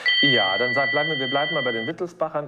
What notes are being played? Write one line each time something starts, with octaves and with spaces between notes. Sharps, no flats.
B6 G7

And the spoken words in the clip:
Ja, dann bleiben wir, wir bleiben mal bei den Wittelsbachern.